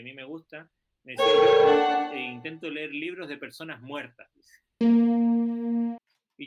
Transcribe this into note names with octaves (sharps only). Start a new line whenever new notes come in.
A4 A#4 C#5 G5
D4 F#5
A#3